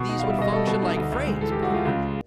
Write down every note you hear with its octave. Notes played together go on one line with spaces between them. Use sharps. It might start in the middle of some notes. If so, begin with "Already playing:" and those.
Already playing: B2
D#4 F#5
F5
G3
E5
B2 D#5
G3 A4
B2
D#4
D2
D2
G#3
E3 A4
G4
E3
F#4
G#3 F4
C#2